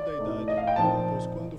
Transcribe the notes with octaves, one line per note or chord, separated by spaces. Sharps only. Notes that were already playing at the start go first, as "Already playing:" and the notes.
Already playing: D5
A2 A3 D#4
D#5
F5
G5
A#2 F3 C4 D#4 A5